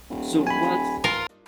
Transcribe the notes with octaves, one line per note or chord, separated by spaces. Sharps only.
D#1
G#5 B5
F4 A#4 F5